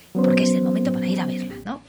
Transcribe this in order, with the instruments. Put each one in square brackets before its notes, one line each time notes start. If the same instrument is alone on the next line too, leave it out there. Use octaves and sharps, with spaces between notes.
[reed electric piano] F#3 B3 C#4 C5